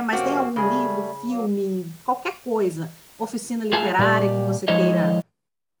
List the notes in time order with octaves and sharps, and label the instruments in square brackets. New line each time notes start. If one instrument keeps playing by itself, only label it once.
[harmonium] F2 C3 C#4 [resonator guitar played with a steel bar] A#3 C4 F#4
[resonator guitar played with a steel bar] C#3 G#4 [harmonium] G3 A3
[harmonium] F#3 A#3
[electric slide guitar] A3 F4 G#4 G#5 A5
A#2 G3 G4 D5
F3 G#3 E4 A4 C#5 D#5